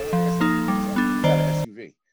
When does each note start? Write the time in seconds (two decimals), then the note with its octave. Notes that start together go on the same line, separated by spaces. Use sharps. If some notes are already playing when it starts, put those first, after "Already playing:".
Already playing: A4
0.13 F3
0.41 A#3 D#4
0.68 G3
0.96 B3 D4
1.24 D#3 C5 D5